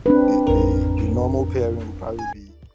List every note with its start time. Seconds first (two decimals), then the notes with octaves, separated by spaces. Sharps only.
0.06 C4 D4 B4
0.47 A1 F2 A#4
2.19 G#5